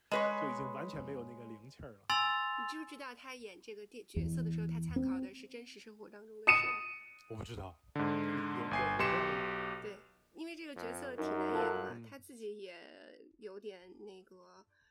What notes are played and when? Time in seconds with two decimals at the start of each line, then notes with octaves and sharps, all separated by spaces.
0.11 G#3 B4 C#5
2.10 G#5 C6 E6 A6 F7
4.16 E2
4.96 C4
6.47 D#6 C#7 D#7
7.95 G#2 D3
8.71 G1 G#5 C7
8.99 B1 G4 B4 C6 C#7 E7
10.77 F2
11.18 F#2 D#4 A#4
11.53 F4 A4 F#6